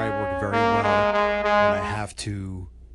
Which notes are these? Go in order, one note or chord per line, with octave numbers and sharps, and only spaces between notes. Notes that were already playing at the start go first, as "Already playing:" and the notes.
Already playing: C#4
A#3
G#3
G#3
G#3